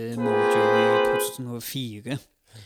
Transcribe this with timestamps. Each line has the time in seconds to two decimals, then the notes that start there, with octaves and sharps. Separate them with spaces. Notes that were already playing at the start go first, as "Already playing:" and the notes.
0.18 A#3 C4 F4 G#4 B4 C5